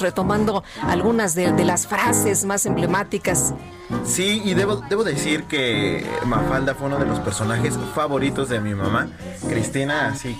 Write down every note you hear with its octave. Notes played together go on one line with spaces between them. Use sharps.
G1 F2 D3
G1 F2 D3
G#2 D#3 G#3 B3
G#2 D#3 G#3 B3
C#2 C3 D#3 G#3 B3
C#2 C3 D#3 G#3 B3
B1 A#2 F#3 B3
B1 A#2 F#3 B3
D3 F3 G#3
D3 F3 G#3
D2 D3 F3
D2 D3 F3
B1 B2 G#3
B1 B2 G#3
E2 C#3 F3 A#3 D#4
E2 C#3 F3 A#3 D#4
C#3